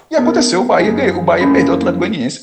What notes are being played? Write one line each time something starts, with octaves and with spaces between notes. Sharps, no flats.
C#3 G#3 B3 D#4 A#4
F#2 C#3 G#3 D#4 G#4
F#2 E3 A#3 C#4 D#4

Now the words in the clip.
E aconteceu, o Bahia, ganhou, o Bahia perdeu o Atlético Goianiense.